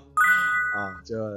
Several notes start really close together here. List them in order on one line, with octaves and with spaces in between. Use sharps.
D#6 F#6 B6